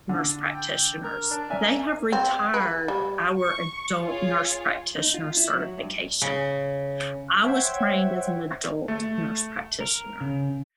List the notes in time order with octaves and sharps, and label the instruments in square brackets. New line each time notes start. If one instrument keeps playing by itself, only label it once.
[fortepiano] D3
[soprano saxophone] G5
A#4
D4
[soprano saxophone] A#4 [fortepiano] D5 E5 G#5
[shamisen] C4
B4
G3
[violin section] C#6
F4 G#4 C#5
[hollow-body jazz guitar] D#4
F4
E4
F#3
G2
[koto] C#3
[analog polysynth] C5 C#5 E5 F#5 G5 G#6
[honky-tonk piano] A3
[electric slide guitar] A#4
C#3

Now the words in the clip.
nurse practitioners. They have retired our adult nurse practitioner certification. I was trained as an adult nurse practitioner.